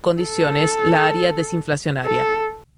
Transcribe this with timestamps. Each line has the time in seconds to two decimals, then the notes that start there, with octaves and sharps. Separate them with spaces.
0.21 A4
2.05 A4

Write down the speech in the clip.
condiciones la haría desinflacionaria.